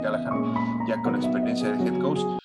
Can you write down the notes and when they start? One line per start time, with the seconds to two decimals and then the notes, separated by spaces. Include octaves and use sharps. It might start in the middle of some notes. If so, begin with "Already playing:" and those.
Already playing: C#3 E3 B3 D#5
0.12 E5
0.31 A#2 G#3 C#4 C#6
0.56 B5
0.80 A#5
1.05 D#3 F#3 B3 F#5
1.24 E5
1.43 D#5
1.60 G#4
1.79 C#3 F#3 C#4 F#4
2.16 G#4